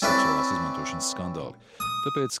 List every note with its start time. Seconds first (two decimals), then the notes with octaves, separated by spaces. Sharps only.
0.02 C4 C#4 E4 B4 D5
1.80 D#6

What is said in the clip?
seksuālās izmantošanas skandāli, tāpēc